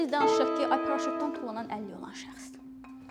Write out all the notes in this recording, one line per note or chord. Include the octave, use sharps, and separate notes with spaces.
E4 A4 D#5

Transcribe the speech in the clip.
biz danışırıq ki, ay paraşütdən tullanan 50 olan şəxs.